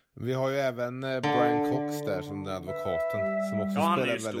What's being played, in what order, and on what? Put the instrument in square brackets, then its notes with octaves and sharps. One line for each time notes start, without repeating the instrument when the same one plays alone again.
[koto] D3
[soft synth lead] B4 [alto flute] E5
[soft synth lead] G3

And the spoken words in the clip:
Vi har ju även eh, Brian Cox där som den advokaten. Som också Ja, han är ju väldigt...